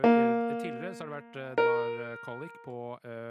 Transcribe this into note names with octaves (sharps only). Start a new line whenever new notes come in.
A#3
A#4